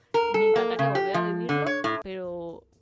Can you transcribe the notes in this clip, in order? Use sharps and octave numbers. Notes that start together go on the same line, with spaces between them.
A#4
A4
A#3
C#3
G4
F3
D3
C#5
A2